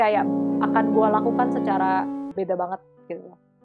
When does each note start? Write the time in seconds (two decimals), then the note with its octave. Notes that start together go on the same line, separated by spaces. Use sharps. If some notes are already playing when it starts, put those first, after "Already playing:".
0.14 A#2 F3 G#3 C#4
1.11 C#4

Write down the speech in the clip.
kayak akan gue lakukan secara beda banget gitu.